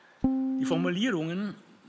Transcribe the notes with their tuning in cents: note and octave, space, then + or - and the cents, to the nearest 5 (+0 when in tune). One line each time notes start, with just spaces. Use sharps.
C4 +10